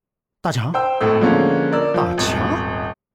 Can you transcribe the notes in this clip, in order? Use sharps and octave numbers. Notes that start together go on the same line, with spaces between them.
C5 G5 E6
G#1 A2 A3 E6
D3 F3 G#3 A#3 C#4
A#4 D5 E6
F3
D#1 G#1